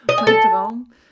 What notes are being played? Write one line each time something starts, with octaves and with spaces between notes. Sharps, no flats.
D#5
G#5
A4